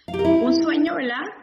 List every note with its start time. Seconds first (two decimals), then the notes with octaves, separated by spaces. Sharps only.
0.08 F5
0.14 G4
0.19 A#4
0.25 E4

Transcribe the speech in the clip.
un sueño, ¿verdad?